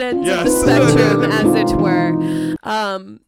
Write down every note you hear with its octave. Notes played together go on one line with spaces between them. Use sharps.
F4
C4 D#4 B4
B2 C4 D4 G4
D#3 A4
G#3 C4 D#4 F4
E3 D#4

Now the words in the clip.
ends Yes. of the spectrum, as it were. Um,